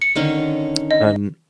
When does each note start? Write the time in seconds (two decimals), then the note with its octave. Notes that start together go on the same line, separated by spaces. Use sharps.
0.02 C#7
0.15 D3 D#3 C#4
0.91 D#5